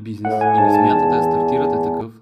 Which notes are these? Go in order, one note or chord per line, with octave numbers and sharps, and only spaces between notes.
A2 F#5
G#5
G#2 A5
A5
E2